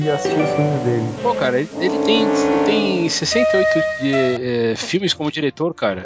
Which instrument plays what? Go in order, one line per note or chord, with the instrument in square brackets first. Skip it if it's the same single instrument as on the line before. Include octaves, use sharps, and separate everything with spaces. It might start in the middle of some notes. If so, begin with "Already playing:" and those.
[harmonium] G2 F#3 B3 [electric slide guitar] F#4
[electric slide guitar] E3 D#4 [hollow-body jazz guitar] G4
[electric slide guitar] B2 D3 [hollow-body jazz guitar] D5
[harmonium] D#2 F3 C5 [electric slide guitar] G#3 A3
[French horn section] G#2 D#3 A3 C#4 D4
[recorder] D#5
E5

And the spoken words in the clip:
de assistir os filmes dele. Pô, cara, ele, ele tem tem, tem 68 de, é, filmes como diretor, cara.